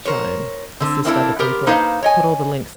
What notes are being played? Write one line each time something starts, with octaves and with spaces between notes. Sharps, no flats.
A#4 C5 C#5
D3 C4
A#3 C4 D4 E4 F4 A4
B3 G4 A#4 C5
A#3 D#4 B4 C5 F5
C#5 D#5 G#5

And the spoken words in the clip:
try and assist other people. Put all the links